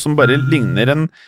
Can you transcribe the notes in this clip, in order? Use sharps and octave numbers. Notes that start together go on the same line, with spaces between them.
C3 F6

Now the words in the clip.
som bare ligner en